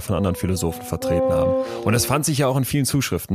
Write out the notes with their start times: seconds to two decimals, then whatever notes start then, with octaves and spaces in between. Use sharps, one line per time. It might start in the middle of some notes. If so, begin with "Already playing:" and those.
0.13 B4
0.55 B3
1.02 C4
1.65 A#2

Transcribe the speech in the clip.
von anderen Philosophen vertreten haben. Und das fand sich ja auch in vielen Zuschriften.